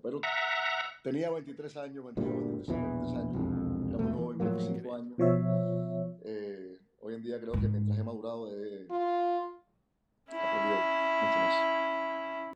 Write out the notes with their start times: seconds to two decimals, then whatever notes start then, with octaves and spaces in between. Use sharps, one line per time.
0.23 E5 F#5 A#5
2.17 G1 D2 A#2 G3
2.68 A#1 E2 B2 E3
3.33 E1 C2 F2
3.99 E1 A1 E2 A3
4.18 E3
4.40 A2 F3 F#3 A#3
5.18 B2 F3 C#5 E5
7.54 G#2
8.91 F4
10.31 C#4 E4